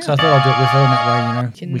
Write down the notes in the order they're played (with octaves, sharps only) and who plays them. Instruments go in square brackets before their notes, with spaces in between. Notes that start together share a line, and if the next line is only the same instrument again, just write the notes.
[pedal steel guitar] D5 [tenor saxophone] D#5 [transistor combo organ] F5 G#5 C#6